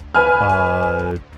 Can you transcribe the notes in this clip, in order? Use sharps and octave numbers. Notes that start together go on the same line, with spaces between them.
B4 G#5 F6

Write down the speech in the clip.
uh,